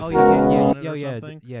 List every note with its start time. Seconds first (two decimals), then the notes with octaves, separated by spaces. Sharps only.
0.12 C#3 G#3 B3 F#4 A#4